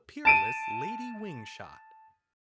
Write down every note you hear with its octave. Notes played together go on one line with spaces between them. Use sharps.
A5 D7 D#7